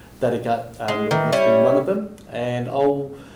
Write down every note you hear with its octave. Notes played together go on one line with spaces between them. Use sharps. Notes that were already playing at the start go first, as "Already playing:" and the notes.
G#3
D#3 E3
G3 C#4 E4 C#5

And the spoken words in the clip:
Tariqat uh, movement's one of them, and I'll